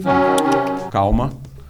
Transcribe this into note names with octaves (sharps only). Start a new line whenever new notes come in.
F#3 C#4
D#3
C3 C#4
F#3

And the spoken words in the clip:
Fala, Calma.